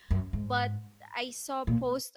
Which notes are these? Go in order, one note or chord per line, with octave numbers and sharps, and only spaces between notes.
F#2
G#2
A#2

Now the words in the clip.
But I saw post